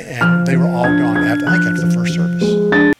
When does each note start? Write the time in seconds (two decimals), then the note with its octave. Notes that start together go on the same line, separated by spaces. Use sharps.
0.21 F3 F6
0.53 F3
0.84 D4 G#6
1.16 D4 G#6
1.47 F3 F#6
1.78 F3
2.10 F3
2.41 G#3
2.72 D4 A6